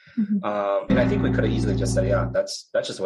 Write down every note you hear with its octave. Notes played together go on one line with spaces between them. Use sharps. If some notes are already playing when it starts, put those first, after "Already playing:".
A#1 F#3 G3 C4